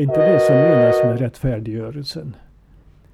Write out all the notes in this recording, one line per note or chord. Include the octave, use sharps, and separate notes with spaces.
F#4 A#4 B4 D#5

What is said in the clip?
är inte det som menas med rättfärdiggörelsen.